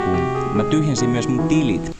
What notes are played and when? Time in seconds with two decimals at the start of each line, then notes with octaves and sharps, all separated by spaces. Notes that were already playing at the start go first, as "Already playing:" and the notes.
Already playing: A3 F#4 G4
0.14 C3 G4
0.35 G#4
0.55 G#3 G#4
0.97 D#3 F#4
1.39 E3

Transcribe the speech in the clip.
kuin, mä tyhjensin myös mun tilit